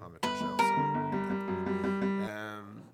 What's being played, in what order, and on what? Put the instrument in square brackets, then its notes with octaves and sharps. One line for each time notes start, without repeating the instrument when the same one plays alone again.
[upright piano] G1 [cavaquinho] B4 B5
[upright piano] G1
[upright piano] G3 [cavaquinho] A#4 A#5
[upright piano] D3
G1
G3
G3
F#2
G3
G3
G3